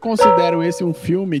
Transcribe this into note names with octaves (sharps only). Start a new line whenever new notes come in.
B4 C#5 A#5 E6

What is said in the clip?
considero esse um filme,